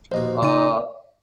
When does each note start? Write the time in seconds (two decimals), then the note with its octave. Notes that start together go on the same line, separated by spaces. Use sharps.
0.12 A#1 D#2 B2 C5 D#5
0.42 C#3 D#4 D5 D#7